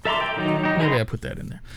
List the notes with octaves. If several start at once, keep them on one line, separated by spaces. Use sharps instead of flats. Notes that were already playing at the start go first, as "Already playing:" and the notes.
A4 E5 A#5 C6 D6
G5
D#3 F#3 D#4
D#4 G4
G#4 B4 A#5 C6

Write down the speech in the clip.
Maybe I put that in there.